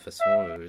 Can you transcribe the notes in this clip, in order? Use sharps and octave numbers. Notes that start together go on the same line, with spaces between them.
E5